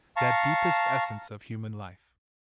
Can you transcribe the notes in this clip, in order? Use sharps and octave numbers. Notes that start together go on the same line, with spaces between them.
F5 A5 A#5 C#6